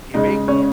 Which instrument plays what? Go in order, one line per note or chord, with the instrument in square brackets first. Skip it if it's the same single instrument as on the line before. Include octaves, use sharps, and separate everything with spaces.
[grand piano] C#3 G#3 D#4
C#4